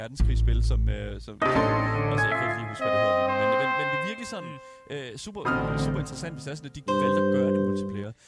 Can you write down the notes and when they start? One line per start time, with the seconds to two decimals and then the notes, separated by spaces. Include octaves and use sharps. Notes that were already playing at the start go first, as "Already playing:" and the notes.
0.20 A1
1.42 D#2 C3 C4 D4 D#4 D#5
1.55 A1 C#4 A4 C6
1.95 D3
2.18 G#5
2.32 F4 E5
2.81 C4 D#5
3.28 C5
5.45 A1 B2 D3 C4 D#6 F6
6.88 G2 C5